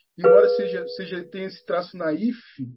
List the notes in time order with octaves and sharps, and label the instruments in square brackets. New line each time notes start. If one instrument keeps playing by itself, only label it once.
[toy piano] G#4 A#4 B4 F5